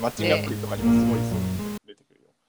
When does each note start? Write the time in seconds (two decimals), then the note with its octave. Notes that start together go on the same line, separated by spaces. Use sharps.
0.18 G#2 G#3
0.75 A#1 A#2 A#3
1.31 F#2 F#3
1.59 G#3